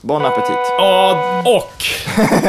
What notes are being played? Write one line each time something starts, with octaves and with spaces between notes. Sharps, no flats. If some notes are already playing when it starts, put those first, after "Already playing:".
B4 F#5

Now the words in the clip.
Bon appetit. Ja, och...